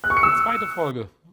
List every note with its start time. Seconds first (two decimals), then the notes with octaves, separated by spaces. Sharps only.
0.04 F#6
0.10 C#6
0.17 C#7
0.23 E6